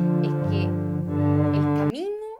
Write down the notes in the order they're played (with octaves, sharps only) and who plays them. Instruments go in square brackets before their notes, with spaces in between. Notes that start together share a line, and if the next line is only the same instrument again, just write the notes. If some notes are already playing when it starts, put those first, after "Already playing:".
Already playing: [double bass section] D3 F3
G2
G2 D3